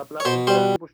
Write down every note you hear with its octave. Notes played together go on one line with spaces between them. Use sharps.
C#5
B2 C5
G3 C5